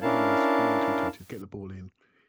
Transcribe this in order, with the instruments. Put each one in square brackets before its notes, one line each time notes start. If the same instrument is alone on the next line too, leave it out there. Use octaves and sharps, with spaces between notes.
[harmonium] C#4 D4 E4 A#4 F5 A5